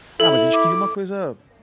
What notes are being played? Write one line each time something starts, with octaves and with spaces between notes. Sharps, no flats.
E4 A4 F#7
D6